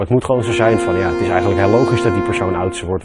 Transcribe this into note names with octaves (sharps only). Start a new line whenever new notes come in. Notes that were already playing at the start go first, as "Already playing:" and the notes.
C3 A#3 F4